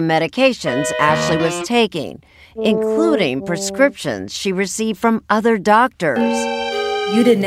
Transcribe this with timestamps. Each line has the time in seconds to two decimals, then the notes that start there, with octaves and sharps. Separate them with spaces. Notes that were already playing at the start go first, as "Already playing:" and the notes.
0.66 B4 D#5
1.09 D#2
1.40 F4 C5
2.58 A3
3.40 G3
6.16 A#3 A#4 C#5 G5 A5
6.71 G#4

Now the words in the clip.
medications Ashley was taking, including prescriptions she received from other doctors. You didn't